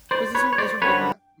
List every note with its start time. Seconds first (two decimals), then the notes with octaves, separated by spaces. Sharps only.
0.11 C5 D5
0.35 B4 C#5
0.53 C#5
0.58 C5 D5
0.82 F#2 D3 G3 C4 B4 C#5